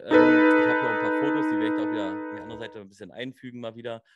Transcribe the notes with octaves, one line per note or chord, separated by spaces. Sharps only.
D#4 A4 B4